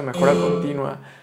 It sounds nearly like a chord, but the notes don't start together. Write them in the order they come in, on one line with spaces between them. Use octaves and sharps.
F3 F2 E3 G#2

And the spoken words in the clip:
mejora continua